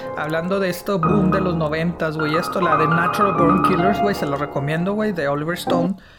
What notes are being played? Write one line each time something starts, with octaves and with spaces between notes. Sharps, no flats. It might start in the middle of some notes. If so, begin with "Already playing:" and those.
Already playing: C5 C6
D#2 D#3 A3 D#4 D#6
D#6
F6
D#6
D#6
C6
D#6
D6
F6
D#6
D#6
D2 D3 F3 D6
D#6
D#6
F5
F5
C3 F3 C4 D#4 G5